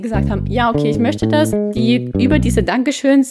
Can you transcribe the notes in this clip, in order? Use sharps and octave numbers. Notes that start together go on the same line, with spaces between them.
C#2
G1
D3
G#2
A2
G#3
B2
G2
B1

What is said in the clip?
gesagt haben, ja, okay, ich möchte das, die über diese Dankeschöns